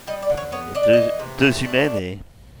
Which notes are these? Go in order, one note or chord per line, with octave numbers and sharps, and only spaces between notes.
G3 D#5
D5
D3
C#5
B3 C#5
D4 D#5
D5
E3 D#5
C3
A3
D4